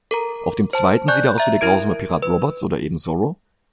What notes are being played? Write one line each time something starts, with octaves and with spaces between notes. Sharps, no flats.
A4 A#4 A#5
C5 A5
D5 G#5 C#6 F#6 G6
E5 A#5
E4 A#4 G#6 D7
B4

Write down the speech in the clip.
Auf dem zweiten sieht er aus wie der grausame Pirat Roberts oder eben Zorro.